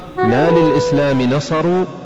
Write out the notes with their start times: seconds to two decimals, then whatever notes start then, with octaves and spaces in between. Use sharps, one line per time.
0.18 F#4
0.27 G4
0.36 A4
0.46 B4